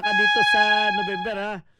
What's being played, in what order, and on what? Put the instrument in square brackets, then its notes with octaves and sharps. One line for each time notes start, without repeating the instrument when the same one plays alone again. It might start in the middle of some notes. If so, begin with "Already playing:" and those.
[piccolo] G#5